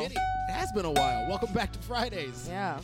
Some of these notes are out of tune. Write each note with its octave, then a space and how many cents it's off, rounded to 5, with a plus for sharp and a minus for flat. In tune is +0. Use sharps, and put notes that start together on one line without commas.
F#5 +25
F#5 -10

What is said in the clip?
Kitty. It has been a while. Welcome back to Fridays. Yeah.